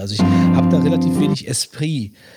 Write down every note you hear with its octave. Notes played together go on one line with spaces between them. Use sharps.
G2 F3 C4 F4 F5
D3 G3 F4